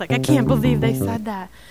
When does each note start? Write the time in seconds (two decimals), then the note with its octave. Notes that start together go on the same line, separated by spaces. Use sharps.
0.10 C3
0.29 C3
0.47 D2
0.65 D2
0.83 C3
1.01 G2